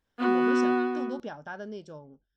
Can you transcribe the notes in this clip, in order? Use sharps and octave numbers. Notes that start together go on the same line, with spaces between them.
B3 F#4